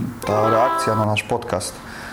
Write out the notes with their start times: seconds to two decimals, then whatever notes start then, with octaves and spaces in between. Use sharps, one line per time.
0.23 C5
0.30 G#4
0.36 G4
0.43 E4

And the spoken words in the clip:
ta reakcja na nasz podcast